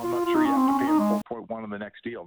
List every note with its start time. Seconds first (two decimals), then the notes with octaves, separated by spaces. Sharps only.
0.04 F4
0.14 F4
0.25 F4
0.35 D#4
0.46 C#4
0.56 C4
0.68 C#4
0.78 C#4
0.88 D#4
0.99 G#3